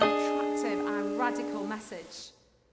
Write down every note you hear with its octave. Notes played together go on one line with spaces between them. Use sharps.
D4 G#4 D#5